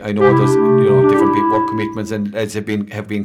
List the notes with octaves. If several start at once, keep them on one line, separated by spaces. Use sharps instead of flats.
C3 G4
D4 E4
G4
A3
C3
C3
D4
G4
E4